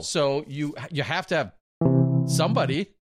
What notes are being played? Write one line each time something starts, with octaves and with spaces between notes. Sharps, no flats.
C3 E3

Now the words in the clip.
So you you have to have somebody.